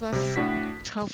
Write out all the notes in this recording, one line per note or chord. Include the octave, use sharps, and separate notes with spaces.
C3 G3
A2 D4 F#4 B6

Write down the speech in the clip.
was drauf